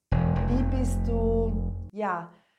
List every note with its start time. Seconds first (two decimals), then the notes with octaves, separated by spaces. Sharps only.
0.11 E1
0.36 F1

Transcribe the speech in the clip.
Wie bist du, ja,